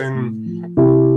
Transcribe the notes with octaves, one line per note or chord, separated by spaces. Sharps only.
A2
F3
C3 E4 G4